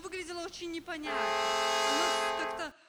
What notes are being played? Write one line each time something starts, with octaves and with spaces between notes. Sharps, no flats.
A3 C4 G#4